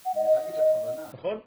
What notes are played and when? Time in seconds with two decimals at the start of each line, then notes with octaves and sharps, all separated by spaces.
0.05 F#5
0.15 D#5
0.26 D#5